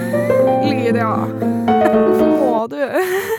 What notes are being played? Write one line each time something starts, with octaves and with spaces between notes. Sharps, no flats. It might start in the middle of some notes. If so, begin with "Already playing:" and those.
Already playing: A#2 F#3 C4
A#2 D5
C5
C4
G5
A2
A2
A2
A#3
A3 F#5
D#5
A3 D#5
F#4
A3 D#4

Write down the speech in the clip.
Lydia. Hvorfor må du